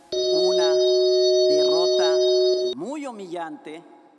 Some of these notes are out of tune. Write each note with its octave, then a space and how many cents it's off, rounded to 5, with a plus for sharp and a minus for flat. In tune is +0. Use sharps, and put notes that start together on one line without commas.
F#4 +0 D#5 +0